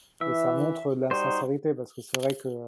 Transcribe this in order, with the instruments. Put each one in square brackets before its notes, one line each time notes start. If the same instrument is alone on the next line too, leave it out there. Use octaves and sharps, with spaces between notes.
[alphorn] E3 [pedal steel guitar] E5
[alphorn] G3 [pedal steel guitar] D#4 F#4 C5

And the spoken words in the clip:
Et ça montre de la sincérité, parce que c'est vrai que